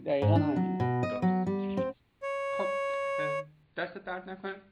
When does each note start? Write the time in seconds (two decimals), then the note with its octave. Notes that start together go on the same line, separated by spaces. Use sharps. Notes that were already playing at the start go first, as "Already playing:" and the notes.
0.22 G#2
0.35 D4
0.56 F#3
0.80 B2
1.03 D#5
1.22 F#3
1.46 G3
1.77 C4
2.22 C#5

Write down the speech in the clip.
دقیقا همینه. درست. خب دست درد نکنه.